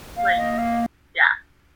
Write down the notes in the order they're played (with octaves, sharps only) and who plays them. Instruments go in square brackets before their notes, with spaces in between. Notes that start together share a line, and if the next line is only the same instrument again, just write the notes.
[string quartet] A#3 [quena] F5
[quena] D#5
F5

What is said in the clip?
like, yeah,